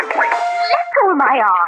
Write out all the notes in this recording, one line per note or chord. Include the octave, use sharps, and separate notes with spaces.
A4
E5
A#5
F5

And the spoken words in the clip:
Wait. Let go of my arm.